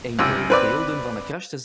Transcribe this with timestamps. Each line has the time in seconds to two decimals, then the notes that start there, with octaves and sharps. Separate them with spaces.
0.19 C#2 C3 E6
0.50 C4 B4 D5